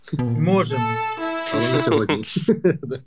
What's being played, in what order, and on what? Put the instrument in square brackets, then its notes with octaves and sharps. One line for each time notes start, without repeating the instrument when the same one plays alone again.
[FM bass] B2
A#2
[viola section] A4
E4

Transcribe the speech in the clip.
Можемо. Але не сьогодні.